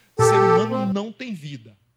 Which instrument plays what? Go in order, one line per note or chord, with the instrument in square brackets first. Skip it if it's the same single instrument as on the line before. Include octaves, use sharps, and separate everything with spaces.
[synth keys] A#2 [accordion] G4 A4
[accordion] C4